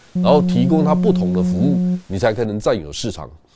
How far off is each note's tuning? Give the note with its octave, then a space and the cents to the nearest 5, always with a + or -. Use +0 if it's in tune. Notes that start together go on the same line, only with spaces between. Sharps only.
F#3 -45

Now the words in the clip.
然后提供它不同的服务，你才可能占有市场。